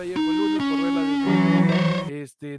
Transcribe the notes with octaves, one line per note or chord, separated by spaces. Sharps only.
D#4
C#4
E3 F#3
C5 C#5